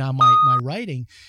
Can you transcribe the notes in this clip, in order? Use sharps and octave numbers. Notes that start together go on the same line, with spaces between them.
D#6